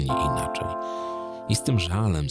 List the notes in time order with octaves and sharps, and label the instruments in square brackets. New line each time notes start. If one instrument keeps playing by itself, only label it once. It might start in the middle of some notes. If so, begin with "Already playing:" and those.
[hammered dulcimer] A3 C4 F4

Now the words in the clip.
nie inaczej. I z tym żalem,